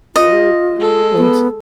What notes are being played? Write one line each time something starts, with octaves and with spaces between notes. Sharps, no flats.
F4 D#5
G#3 A4
B3